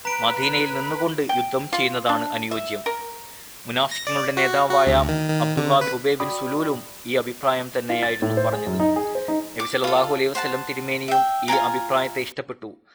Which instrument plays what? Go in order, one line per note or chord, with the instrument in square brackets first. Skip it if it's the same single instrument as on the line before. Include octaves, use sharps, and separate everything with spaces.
[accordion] B4 B5 [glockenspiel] A#5 D7
[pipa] G5
F4
D4
E5
A#4
[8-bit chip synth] A#6
D5
F#4
F#4
D2
D#3
D#3
D3
B4
[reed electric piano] F#4 D5 G5 B5 D#6
[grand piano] F4
A6
A2
C5
G#4
F#2
D#4
G#4
C5
D#4
[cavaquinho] D6
F4 A4
C5 F#5 A5
E5 G5
F4 G#4 G#5 A#5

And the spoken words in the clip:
മദീനയിൽ നിന്നുകൊണ്ട് യുദ്ധം ചെയ്യുന്നതാണ് അനുയോജ്യം. മുനാഫിക്കങ്ങളുടെ നേതാവായ അബ്ദുല്ലാ ഉബേ ബിൻ സുലൂലും ഈ അഭിപ്രായം തന്നെയായിരുന്നു പറഞ്ഞത്. നബി സല്ലാഹു അലൈഹി വസ്ലം തിരുമേനിയും ഈ അഭിപ്രായത്തെ ഇഷ്ടപ്പെട്ടു.